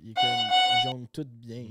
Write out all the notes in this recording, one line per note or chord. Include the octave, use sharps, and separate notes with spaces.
F#5
F#5